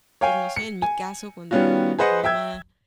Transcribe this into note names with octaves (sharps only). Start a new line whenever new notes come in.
C#5 F5 G5 G#5
C#7
G#5
D#3 G3 B3 C#4 F4 F#4
G#4 B4 C5 D#5 F#5
E5 G5 E6 G#6